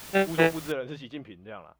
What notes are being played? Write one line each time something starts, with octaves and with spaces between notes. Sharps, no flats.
G3
E3